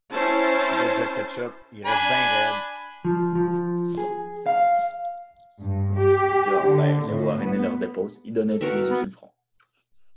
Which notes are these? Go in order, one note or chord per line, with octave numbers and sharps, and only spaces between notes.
C#4 E4 C5 A5
D4 G#5 B5
F3
F3
G#4
F5
G2
G4
D3
A2
B3
A4
F#4 A#4 B4 E5
B3